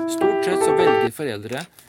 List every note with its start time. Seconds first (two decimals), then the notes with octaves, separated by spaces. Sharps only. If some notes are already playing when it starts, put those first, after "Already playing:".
Already playing: E4
0.21 G4
0.52 G4
0.61 A4
0.69 G4
0.79 A4
0.87 G4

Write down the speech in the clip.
Stort sett så velger foreldre